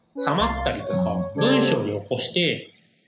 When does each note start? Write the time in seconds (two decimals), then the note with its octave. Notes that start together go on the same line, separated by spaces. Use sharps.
0.15 C#4 B4
0.37 C2 F5 C6 A6
0.79 C#5
1.35 C#3 G3 A4 C5 D5 G#6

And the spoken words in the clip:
収まったりとか、文章に起こして、